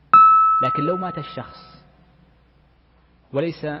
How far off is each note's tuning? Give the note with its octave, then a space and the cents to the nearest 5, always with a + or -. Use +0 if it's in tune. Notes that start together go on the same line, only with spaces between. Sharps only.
E6 -20